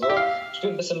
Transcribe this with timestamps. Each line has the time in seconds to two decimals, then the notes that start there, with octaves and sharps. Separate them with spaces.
0.02 E5
0.09 G4
0.17 F5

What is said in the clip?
so. Spielt ein bisschen